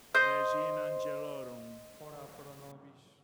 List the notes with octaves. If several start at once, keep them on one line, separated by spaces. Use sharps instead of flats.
C5 D#5 G6